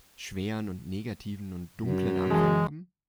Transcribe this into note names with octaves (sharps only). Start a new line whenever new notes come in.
F#2
E3 G#3 G#4 A5